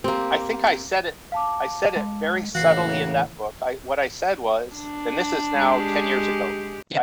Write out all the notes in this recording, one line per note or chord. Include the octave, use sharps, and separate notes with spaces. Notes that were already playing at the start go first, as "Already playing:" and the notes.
A#3 C4 G4
F5 A5 D6
G#3
A2 C#3 E3 A#3 F#4 F5 C7
D4
G#3 G4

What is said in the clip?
I think I said it I said it very subtly in that book. I what I said was, and this is now 10 years ago. Yeah.